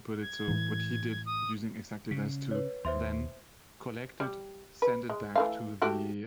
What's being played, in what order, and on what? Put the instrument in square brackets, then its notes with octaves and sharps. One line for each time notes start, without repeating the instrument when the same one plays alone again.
[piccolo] G#6
[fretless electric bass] A2 E3
[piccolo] D#6
[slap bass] C#3 [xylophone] B6
[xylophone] B4 C#5
[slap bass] D#2 [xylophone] C5 E5 C6
[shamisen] G3
B4
G#3
E3 A3 F5
A3 F#4 G4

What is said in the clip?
put it. So what he did using exactly this to then collect it, send it back to the